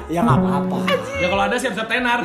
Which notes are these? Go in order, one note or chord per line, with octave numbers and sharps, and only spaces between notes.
A#3
C3
F#3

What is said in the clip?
Ya nggak apa-apa. Ya kalau ada siap-siap tenar.